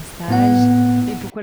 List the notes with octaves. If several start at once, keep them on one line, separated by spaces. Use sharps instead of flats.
A2 B3 F#5